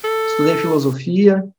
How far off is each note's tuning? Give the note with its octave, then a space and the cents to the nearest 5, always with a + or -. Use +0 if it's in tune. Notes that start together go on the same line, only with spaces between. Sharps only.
A4 +5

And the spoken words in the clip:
estudei filosofia,